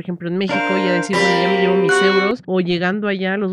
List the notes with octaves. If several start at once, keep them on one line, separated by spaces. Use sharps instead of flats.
D4 A#4 C5 F5
G3 A#3 C4 B5
F#4 F#6